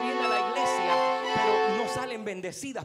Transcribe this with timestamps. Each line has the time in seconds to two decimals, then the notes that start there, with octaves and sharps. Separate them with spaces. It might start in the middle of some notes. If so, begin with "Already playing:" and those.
Already playing: B3 F#4 A4
0.21 E6
0.55 C4 F#4 A4 B5
0.89 C6
1.23 C4 F#4 A4 B5